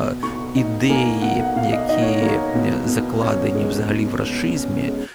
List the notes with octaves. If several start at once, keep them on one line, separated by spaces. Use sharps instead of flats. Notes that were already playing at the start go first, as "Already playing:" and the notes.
Already playing: B2
B2 C#6
D#4
A#3 G#5
B2 F#5
F#5
B2 F5
D#5
D#4 D#5
C#5
A#3 C#5
B2
B2
C#4 C#5
G#3
B2
B2
C#4
G#3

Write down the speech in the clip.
ідеї, які закладені взагалі в расизмі,